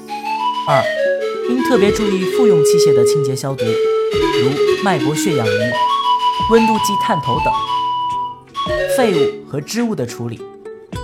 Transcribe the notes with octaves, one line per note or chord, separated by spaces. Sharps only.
G#5
A5
B5
B5
E5
D#5
C#5
A4
F#4
E4
F#4
A4
G#4
E4
F#4
F#4
G#4
B4
A4
G#4
E4
G#4
A4
F#4
G#4
F#4
F#4
F#4
D#4
D#4
A4
B4
D#5
B5
C#6
B5
B5
B5
A5
C#6
B5
B5
A5
C#6
B5
C#6
D#5
C#5
C#5
A4
G#4